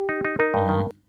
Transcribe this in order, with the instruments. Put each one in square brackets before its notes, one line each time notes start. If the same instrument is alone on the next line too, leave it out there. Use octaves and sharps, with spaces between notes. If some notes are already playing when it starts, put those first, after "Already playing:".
Already playing: [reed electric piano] G4
[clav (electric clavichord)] D#4
D#4
[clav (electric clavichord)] D#4 [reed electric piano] A#4
[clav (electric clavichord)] G2
D#3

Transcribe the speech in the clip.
Mhm.